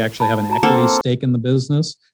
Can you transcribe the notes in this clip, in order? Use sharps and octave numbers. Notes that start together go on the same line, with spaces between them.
A5 B5
F#4 A5 A#5
A#3 C4 D4 A4 F#5 A5